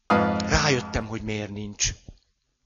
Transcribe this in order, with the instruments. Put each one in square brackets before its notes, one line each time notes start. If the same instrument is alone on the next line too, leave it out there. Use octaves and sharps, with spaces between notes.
[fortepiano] F2 G#2 B4 F5 D#6